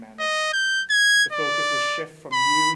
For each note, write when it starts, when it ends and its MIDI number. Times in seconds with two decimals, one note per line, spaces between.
0.19 0.49 75
0.53 0.84 91
0.90 1.24 92
1.32 2.03 74
2.33 2.71 83